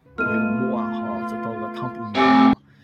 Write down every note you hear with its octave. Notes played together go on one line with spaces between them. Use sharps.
A3 B3 F4 D#5 F6 D#7
A2 C3 G4 E5 G5 G#5 D6